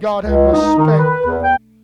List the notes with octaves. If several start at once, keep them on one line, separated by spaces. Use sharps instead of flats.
C#2
D#4
D#3
B4
E2
G5